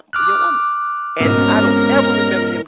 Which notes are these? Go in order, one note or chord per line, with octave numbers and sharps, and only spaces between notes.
D6 F6 F#6
G#2 B2 C4 C#4 A#4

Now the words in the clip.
your woman. And I don't ever remember him